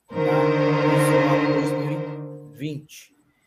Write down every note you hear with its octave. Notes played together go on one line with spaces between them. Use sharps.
D3 D#3 A#4 C5